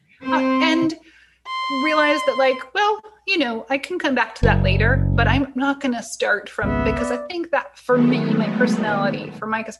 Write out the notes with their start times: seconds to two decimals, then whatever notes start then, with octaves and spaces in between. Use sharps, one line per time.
0.23 C4 C5
1.47 C6
4.43 F#1
6.62 G#1 C#2 C#3 B3 E5
6.99 D5
7.89 D#3 F#3 G#3 A3 B3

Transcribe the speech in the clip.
Uh, and realize that, like, well, you know, I can come back to that later, but I'm not going to start from because I think that for me, my personality, for Micah's